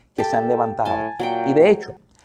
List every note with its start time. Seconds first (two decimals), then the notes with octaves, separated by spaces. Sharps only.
0.18 G4 A4 A5
0.85 A2 G#5 A5
1.19 A#2 F#3 F#5 G5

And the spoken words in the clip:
que se han levantado. Y de hecho,